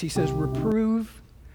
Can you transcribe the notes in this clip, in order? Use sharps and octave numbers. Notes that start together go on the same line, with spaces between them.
C2 G4
C3 D#3